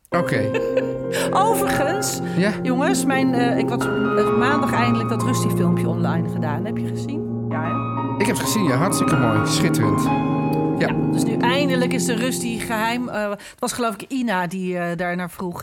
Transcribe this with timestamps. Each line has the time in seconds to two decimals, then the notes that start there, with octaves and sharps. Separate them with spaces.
0.12 C3 C5
0.35 C3
0.58 C3 A#4
0.81 C3 A#4
1.04 F3 C5
1.17 C#5
1.28 C3 C5
1.50 C3 G5
1.73 C3 F6
1.96 F3
2.19 F3
2.43 F3
2.66 C4
2.89 C4
3.12 C3
3.36 C3
3.58 C3
3.81 G#3 F6
4.05 G#3 D#6
4.20 D#6
4.27 A#2 C#6
4.51 A#2 C#6
4.74 A#2 D#6
4.97 A#2
5.20 F3 C6
5.44 F3
5.67 A#2
5.89 F3
6.13 A#2
6.36 A#2
6.58 A#2
6.82 G#3
7.05 G#3
7.28 A#2
7.51 C#4 C#6
7.65 D#6
7.74 C#4 C#6
7.97 C3 A#5
8.21 C3 A#5
8.44 C#4 C6
8.67 C#4 C#6
8.90 D#3 D#6
9.02 D#6
9.13 C#4 F6
9.36 D#3 C#6
9.60 A#3
9.82 C3 C6
10.05 C#4 G#5
10.28 D#3
10.52 A#3
10.74 D#3
10.98 C3
11.21 F3
11.45 F3